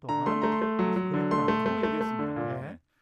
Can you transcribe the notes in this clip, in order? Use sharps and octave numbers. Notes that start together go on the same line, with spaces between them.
D3 A#5
A3 C6
A3 A#5
C6
A3
F#3
F#3
D3
A3 C6
A3
A3
A3
A3
D3
A#2